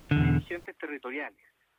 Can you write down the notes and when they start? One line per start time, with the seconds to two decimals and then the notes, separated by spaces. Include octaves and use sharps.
0.11 D3
0.16 E2
0.21 B2